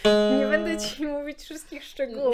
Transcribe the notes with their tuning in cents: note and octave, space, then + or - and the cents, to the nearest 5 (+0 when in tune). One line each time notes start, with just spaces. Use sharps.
G#3 +15